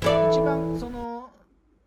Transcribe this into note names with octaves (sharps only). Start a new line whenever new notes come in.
E3 A4 D5